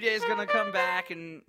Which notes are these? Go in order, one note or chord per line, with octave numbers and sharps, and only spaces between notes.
A#4
D5
C5